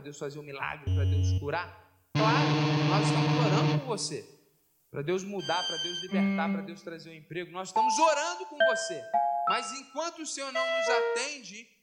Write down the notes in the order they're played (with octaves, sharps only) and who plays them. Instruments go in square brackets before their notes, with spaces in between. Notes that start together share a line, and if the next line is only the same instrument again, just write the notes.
[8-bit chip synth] F#2
[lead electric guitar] D3 D#3
[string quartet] G6
G3
[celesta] A5
E5 G6 G7
F5 G#5
E6 F7
[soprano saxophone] E5
[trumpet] A#4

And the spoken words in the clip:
Deus fazer um milagre, para Deus curar? Claro, e nós estamos orando com você, para Deus mudar, para Deus libertar, para Deus trazer um emprego, nós estamos orando com você. Mas enquanto o Senhor não nos atende,